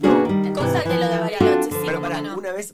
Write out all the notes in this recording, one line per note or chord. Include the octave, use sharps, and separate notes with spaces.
A#3 B3 C#4 D4 F#4 G#4
D#3 G3
G#2 C3 E3
E3 F3
C4 D4 F4 F#4 A4
D3 F3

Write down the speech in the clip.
No. Contate lo de. Bariloche, sí, Pero ¿cómo para, no? una vez.